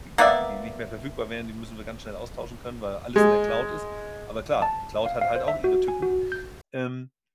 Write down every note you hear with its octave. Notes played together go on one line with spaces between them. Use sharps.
A#3 B3 D5 E5
G#3
A5
F5
F5
C5
E5
F#4
G#5
F#4
G6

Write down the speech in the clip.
die, die, die nicht mehr verfügbar wären, die müssen wir ganz schnell austauschen können, weil alles in der Cloud ist. Aber klar, die Cloud hat halt auch ihre Tücken. Ähm,